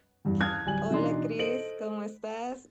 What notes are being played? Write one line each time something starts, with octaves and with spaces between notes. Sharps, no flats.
E2 G2 E3
F5 A5 D#6 F6 F#6 G#6
D1 G3 G#5 F#7
B2 E3 D4 D#4 C6
A4 C5 D#5 D7 F#7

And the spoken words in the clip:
Hola Cris, ¿cómo estás?